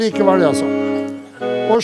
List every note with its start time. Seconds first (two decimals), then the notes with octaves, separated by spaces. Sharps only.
0.12 G#2 G#3 C#4
1.38 B2 G#3 B3 F#4 B4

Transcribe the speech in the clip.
likevel, jeg, sa Og